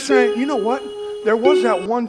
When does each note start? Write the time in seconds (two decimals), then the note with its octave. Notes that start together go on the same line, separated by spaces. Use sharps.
0.10 G#4
1.45 F#4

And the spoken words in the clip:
saying, You know what? There was that one